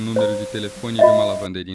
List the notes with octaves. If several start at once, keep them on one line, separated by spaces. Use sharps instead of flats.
C5 A#5
F4 D#5 E5